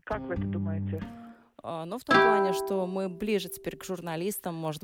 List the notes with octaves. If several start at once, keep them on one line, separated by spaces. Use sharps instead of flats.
C3
G2
A#3
E4 G4